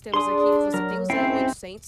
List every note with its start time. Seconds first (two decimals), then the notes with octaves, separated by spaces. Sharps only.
0.14 D4 G#4 C6 D#6
0.74 F#3 A#4
1.10 G#2 C4 C#4 E4 G5 C7